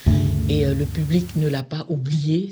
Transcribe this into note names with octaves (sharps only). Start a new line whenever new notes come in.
D2 G2 C#3 A3